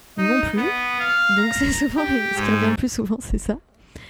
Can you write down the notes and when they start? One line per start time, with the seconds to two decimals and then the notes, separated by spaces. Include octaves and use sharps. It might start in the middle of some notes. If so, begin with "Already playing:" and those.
0.17 D#4
0.56 B3
0.99 F5
1.37 A#5
1.97 G4
2.35 G#2